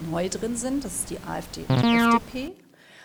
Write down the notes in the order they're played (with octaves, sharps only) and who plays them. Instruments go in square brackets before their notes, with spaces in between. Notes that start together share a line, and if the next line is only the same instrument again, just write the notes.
[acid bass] C3
B2
A#3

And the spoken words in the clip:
neu drin sind. Das ist die AfD und die FDP.